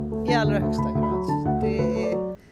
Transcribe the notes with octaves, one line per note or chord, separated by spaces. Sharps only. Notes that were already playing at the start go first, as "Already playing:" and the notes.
Already playing: D2
A3
D3 A5
D2
D2
D2 B5
D2
B5
F#3
D3 A5
D2 F#5
D2 A4
D2 B4
A3
D5
F#3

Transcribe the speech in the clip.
I allra högsta grad. Det är,